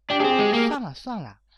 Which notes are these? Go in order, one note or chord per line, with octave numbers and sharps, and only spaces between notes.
D4 G4
C4 D4 G#4
G4
G#3
A#3